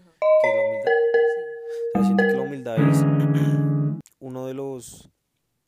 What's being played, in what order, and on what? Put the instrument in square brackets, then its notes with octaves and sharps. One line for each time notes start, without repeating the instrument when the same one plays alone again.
[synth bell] D#5
C#5
A#4
A#4
G3
A#4
[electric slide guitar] D3 E3 G#3 C#4 D#4